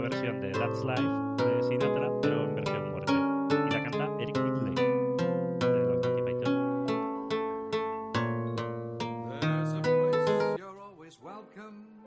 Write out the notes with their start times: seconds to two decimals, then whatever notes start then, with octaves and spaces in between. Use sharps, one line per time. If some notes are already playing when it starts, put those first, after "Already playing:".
Already playing: C3
0.12 G3
0.54 A2 C5
0.97 C#4
1.38 B2 A#4
1.80 G#3
2.23 D3
2.66 G3
3.07 C#4 A#4
3.50 D3 A4
3.71 D5
3.92 G#3
4.35 C3
4.76 B3 D5
5.19 F3
5.61 B2
6.03 B2
6.45 C#4
6.88 A3
7.30 A3
7.72 A3
8.14 A#2 C#5
8.58 A#2
9.00 A#3
9.42 D#3
9.84 B3 B4
10.13 A4
10.27 G#3
10.40 A#4